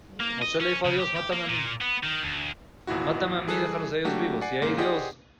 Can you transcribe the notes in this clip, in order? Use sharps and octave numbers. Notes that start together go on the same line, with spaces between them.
A#3
D#5
C#4
C#3
G4
G4
A#3
A#2
B3
D#3
D2
G#1 E2 A#2 E4 F#4
E3 G3 G#4 A4 F#6
F#3 A3 A#3 D4 F#4 G4
D5 F#5 G#5 D6 C7
G#2 C#3 A#3
G4 G#4 C5 D5 D#5 F#5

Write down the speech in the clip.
Moshe le dijo a Dios, mátame a mí. Mátame a mí, déjalos a ellos vivos. Y ahí Dios